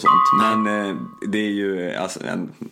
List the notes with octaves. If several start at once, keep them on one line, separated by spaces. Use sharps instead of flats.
C6 C#6 D#6 B6